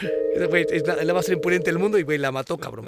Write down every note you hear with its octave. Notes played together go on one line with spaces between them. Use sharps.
D#4 A4 A#4 C5 D#5